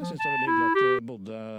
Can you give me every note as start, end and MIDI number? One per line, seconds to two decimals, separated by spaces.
0.01 0.12 53
0.19 0.42 81
0.47 0.72 64
0.75 0.97 67